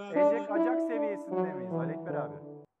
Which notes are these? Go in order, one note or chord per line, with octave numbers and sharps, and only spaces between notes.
D4
E4
D4
F#3
E3
D3